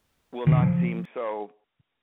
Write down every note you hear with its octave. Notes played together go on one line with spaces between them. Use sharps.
D#3
D3
C#3
F3